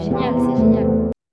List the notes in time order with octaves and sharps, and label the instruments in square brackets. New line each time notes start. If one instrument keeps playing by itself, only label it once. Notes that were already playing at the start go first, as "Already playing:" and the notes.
Already playing: [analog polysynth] E2
[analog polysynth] C3 [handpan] B3
[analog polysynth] C3
[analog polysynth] E2 [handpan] A3
[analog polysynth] E2